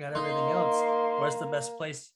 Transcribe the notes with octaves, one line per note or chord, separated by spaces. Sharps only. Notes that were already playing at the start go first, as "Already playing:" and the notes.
A#3 D#4 C6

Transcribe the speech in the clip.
out everything else, where's the best place?